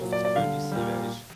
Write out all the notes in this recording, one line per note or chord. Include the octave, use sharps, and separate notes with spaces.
A#2 F#3
D5
D5
D3 G3 F5
A#2 G3